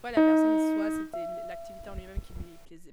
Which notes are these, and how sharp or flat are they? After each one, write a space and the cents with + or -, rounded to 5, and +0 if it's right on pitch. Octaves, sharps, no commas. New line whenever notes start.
D#4 +20
E5 +30